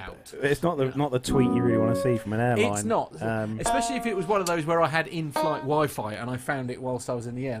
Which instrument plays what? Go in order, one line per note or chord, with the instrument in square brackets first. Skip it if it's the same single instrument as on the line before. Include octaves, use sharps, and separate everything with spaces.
[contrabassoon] C2 [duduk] B3
[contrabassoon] F#2
[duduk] C#5
[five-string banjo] A#3
D#4